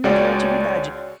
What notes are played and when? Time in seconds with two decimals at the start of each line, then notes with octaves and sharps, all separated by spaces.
0.04 C#2 G#3 F#4 C#5 D5 G5